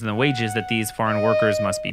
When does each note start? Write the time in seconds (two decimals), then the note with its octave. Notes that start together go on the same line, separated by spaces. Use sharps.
0.14 F#5
1.06 D#5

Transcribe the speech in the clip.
and the wages that these foreign workers must be